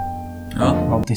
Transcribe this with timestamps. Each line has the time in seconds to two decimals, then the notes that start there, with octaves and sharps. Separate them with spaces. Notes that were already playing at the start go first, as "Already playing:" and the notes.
Already playing: G1 F2 G5
0.61 F1 D#2 D3 F3 D#5